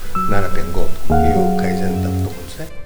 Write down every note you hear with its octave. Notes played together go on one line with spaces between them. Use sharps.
F#3 E6
D#2 G#4 F5 F#5
F#2